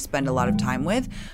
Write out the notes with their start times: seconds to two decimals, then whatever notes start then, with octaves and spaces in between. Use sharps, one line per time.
0.21 D#3
0.30 G2
0.38 F#3
0.47 G#3
0.55 B2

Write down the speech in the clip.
spend a lot of time with,